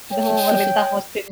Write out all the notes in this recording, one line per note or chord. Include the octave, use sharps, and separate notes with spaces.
C#5 G5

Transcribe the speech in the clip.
kita mau merintah mesin